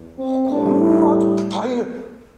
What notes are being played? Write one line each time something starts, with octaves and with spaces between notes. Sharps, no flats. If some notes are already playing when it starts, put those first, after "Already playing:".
Already playing: E2
C4
A2 G3 D4
E4